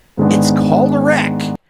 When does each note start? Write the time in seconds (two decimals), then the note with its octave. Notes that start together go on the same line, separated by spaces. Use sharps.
0.17 G#2 D#3 G#3 B3 D4